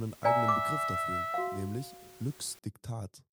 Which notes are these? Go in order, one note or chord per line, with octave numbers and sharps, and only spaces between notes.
D5 E5 G#5 A#5
D6
F#4 F5